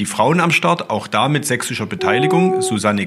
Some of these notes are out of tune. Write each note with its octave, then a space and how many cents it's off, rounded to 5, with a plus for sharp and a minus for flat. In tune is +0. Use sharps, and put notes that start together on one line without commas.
F#4 +20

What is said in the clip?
die Frauen am Start, auch da mit sächsischer Beteiligung. Susanne